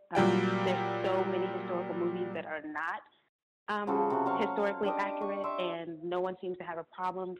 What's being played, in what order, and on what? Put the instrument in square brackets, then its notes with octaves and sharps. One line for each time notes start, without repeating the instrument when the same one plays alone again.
[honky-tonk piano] A#2 F#3 G3 G5
[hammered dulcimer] C#3 F3 F#4 A4
C3 F#4
F#3 C5 F5 C#6
D4 G4 D5 D#5
C#6
D5 E5 C6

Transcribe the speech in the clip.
Um, there's so many historical movies that are not um, historically accurate, and no one seems to have a problem.